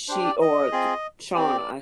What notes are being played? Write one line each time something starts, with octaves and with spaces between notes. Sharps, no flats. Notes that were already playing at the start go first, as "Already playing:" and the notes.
D4 G4 C5
D5
D#5
C4 F4 G#4
C4 G4 D5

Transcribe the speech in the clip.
she or Shauna? I